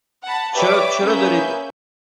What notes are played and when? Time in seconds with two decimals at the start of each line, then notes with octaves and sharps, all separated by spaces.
0.25 F#5 A5 B5
0.54 G4 B4 C#5 D5 E5 D6
1.03 A#3 C#4 G#4 B4 E5 G6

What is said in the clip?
چرا چرا دارید